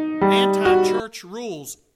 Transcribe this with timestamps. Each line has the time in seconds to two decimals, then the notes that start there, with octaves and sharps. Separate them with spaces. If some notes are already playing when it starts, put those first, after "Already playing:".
Already playing: D#4
0.21 G3
0.65 F#4